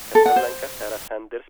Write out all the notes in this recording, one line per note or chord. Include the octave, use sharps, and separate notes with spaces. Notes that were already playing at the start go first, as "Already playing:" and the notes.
A4
F#5
C5